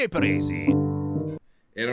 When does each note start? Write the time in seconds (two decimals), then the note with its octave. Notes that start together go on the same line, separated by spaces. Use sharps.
0.17 G2 D3
0.67 G2 D3
1.15 D#3